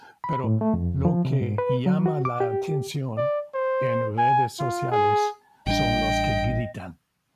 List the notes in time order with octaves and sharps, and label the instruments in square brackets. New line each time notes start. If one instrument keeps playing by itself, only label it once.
[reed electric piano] B5
A2
A3
F2
F3
C3
G#2
B4
F#3
F#4
D6
G4
[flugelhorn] D5
C5
G#5
F4
G#4
[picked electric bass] A1 G3 D4 [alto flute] D#5 [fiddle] G5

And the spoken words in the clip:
Pero lo que llama la atención en redes sociales son los que gritan.